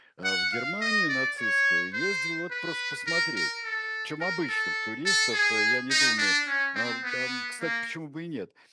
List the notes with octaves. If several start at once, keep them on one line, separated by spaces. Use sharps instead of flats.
F#5
F5
D#5
D5
C#5
C5
B4
A#4
A#4
A4
A#4
A4
A4
G#4
D#4
D4
C#4
C4
B3
A#3